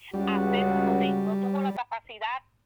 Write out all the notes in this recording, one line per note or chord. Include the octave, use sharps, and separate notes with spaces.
C#2 G3 F#4